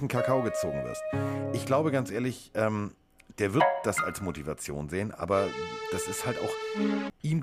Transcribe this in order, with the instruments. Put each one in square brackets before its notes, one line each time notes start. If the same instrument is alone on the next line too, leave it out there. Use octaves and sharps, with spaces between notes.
[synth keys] C#5 [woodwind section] D#5
[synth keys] G#2 C#3 C#4
[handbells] C#5 D#5 F5 F#5 A#5 B5
D#6 F6 C7
[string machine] A4
G#3 C#4